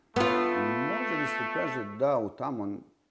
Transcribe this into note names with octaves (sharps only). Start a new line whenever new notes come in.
A3 B3 F4